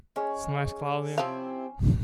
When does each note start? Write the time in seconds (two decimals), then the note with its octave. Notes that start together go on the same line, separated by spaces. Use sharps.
0.16 G#3 C#4
1.18 C3 F3 C4 E4 F5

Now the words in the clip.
Se não és Cláudia,